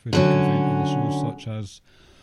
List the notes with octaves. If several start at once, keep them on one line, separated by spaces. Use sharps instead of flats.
D3 F#3 C#4